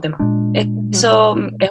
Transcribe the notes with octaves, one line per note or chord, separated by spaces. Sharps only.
A#2 G#3 D4